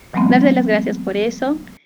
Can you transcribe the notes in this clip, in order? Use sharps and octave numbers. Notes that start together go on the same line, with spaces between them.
E3 F#3 G#3 A3 B3 C4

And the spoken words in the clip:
Darte las gracias por eso,